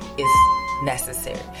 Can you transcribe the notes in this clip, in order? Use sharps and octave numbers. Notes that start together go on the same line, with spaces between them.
C6